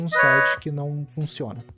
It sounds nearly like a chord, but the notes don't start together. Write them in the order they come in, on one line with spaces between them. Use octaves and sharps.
D#5 B4 C#5